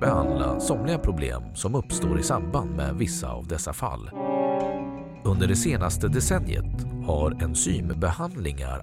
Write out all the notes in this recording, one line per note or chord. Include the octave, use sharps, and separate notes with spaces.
G#1 C#4 D#4 E4 C#5
F3 E4 F4
C#3 G3 C#4 D4
A#2
E1
D2
F#1
B2
B2
F2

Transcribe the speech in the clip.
behandla somliga problem som uppstår i samband med vissa av dessa fall. Under det senaste decenniet har enzymbehandlingar